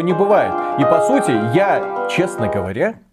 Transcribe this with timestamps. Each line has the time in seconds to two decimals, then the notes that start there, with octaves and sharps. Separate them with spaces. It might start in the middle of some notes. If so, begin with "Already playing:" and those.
Already playing: D4 F4 D5
0.09 G#3 C5
0.30 D4 G5
0.44 F5
0.52 F4
0.58 F5
0.72 G#3
0.82 D#5
0.93 G#3 F5
1.13 D4 G5
1.27 F5
1.35 F4
1.41 F5
1.55 G3
1.76 G3
1.83 F5
1.96 B3
2.18 F4
2.38 G#3 D#5